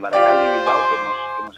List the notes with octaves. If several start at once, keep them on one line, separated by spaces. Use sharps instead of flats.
F4 G4 C5 D5
G#5 C6 D6